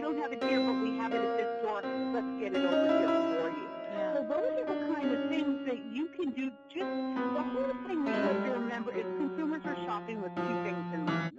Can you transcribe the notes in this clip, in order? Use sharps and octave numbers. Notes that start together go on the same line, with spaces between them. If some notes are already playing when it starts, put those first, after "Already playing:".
Already playing: A#3
C4
A#3
C4
C#4
D#4
E4
E4
D#4
D#4
D#4
D4
C#4
C4
B3
A3
G#3
G3
F#3
F3
F3
E3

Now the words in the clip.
don't have it here, but we have it at this store. Let's get it over here for you. Yeah. So those are the kind of things that you can do just the whole thing that you have to remember is consumers are shopping with two things in mind,